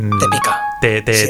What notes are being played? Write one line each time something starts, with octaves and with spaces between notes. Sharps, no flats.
D6
D#6
G#5
C#6
G#5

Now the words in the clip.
te pica. Te,